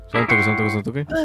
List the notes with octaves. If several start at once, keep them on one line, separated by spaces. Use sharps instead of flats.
D4 E4 G4 G#4 A#4
E4 C#5 F#5 G5 C6